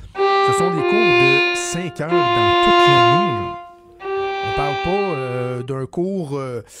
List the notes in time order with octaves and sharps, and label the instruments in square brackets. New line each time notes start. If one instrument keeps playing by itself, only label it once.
[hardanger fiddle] G4
F4
F4
G4